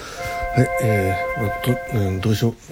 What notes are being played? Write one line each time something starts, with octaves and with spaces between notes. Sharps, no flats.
C5 F5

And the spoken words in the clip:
はいえーまあとうん、どうしよう。